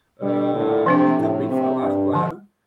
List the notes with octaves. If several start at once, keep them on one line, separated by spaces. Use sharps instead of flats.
D3 G3
A2 D3
C3 F3 D4 G4
A2
C3
G2
D3 F3